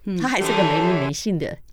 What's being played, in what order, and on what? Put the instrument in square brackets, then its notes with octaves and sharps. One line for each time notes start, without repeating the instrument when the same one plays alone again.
[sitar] F#2 E3 [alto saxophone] G4 [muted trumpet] A4